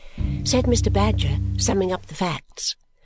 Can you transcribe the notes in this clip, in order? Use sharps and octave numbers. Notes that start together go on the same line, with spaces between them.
C#2 G2